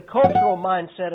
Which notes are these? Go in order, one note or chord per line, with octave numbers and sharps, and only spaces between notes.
F#5
D5
F#5